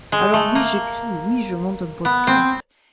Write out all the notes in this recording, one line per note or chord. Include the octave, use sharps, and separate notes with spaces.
G#3
A3
A#3
B3
C4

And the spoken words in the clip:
Alors oui, j'écris, oui, je monte un podcast,